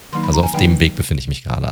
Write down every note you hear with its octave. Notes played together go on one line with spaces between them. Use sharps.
D#3 F#3 A#3 D#4 C6
B5
A#5
G#5
D#3 F#3 A#3 D#4 G5